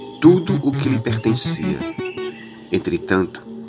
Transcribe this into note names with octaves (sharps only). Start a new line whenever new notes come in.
C#3
C#3
C#3
B2
A2
A2
B2
E3
F#3
E4
F#4
F#4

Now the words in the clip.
tudo o que lhe pertencia. Entretanto,